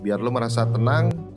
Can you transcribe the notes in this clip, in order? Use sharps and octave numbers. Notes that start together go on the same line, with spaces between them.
A#2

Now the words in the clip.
biar lo merasa tenang,